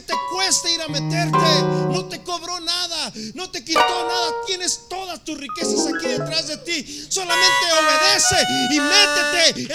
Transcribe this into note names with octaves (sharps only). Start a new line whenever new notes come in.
C#5 B5
D#3
F#3 G4 B4 C5
A#4 D5 F#5 A#5
D#6
G#3 A3 C#4 F#4 G#4 C5
C#4 D#4 E4 A#4 G5
E6 F#6 G#6
B3 G#4 B4 C5 G#5
D3 E5
B4 C#5
D#4
F#5
D4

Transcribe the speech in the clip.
te cuesta ir a meterte. No te cobró nada, no te quitó nada. Tienes todas tus riquezas aquí detrás de ti. Solamente obedece y métete